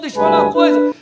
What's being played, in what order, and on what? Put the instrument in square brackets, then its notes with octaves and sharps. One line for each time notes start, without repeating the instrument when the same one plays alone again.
[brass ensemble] D2 G2 G#3 B4 G#5
D4 B4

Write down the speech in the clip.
Deixa eu falar uma coisa: